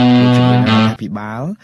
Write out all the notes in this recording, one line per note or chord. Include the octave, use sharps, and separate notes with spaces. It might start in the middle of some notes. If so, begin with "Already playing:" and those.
Already playing: B2
A2